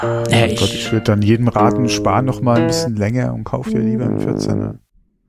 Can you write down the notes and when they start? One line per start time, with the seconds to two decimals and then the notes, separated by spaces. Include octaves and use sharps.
0.02 A#2
0.86 F5
1.59 G#2
2.56 E3
3.66 A3
4.01 G#1